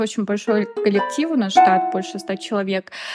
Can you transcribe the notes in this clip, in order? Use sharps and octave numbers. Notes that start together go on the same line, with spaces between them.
A#4
G#4
C5 D5 B5
E4 F4 F#5 A5